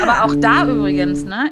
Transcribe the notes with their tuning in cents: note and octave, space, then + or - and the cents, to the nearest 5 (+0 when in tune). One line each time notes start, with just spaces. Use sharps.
D3 -30